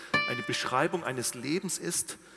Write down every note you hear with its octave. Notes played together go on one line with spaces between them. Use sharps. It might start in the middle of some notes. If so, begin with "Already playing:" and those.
D5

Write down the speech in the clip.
eine Beschreibung eines Lebens ist,